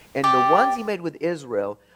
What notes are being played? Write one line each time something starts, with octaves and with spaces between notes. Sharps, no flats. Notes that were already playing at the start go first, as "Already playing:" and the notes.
G4 D5 D6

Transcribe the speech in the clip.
And the ones he made with Israel